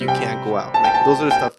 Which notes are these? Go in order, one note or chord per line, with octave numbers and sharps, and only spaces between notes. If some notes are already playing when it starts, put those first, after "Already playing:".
Already playing: C3 G3
G5
A5
G5
A5
G5